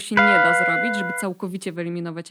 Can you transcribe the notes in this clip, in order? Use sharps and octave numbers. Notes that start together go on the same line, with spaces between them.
B4 F5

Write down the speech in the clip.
się nie da zrobić, żeby całkowicie wyeliminować